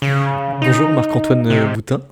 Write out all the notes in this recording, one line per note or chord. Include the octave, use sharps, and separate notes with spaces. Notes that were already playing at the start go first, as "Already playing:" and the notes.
C#3
D#4
C3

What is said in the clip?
Bonjour Marc-Antoine Boutin.